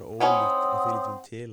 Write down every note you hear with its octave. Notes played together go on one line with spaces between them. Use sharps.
C4 C#4 D#4 E4 F#5 D#6